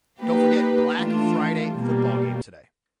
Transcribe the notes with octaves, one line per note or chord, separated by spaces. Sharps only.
A#3 D#4 G4 B4
E3 A3 D4 F4
B2 G3 A#3